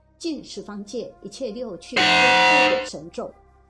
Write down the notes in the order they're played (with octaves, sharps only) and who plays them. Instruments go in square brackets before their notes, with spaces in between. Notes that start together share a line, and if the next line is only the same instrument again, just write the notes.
[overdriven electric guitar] C5 F#5